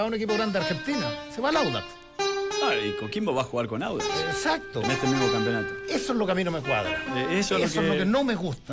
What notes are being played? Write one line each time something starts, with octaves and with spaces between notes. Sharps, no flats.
F4
D#4
D4
F4
G4
G#4
G#4
G4
G4
F4
G4
F4
G4
F4
D#4
C4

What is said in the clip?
a un equipo grande de Argentina. Se va al Audax. Ah, y Coquimbo va a jugar con Audax Exacto. en este mismo campeonato. Eso es lo que a mí no me cuadra. Eh, eso es lo que- no me gusta.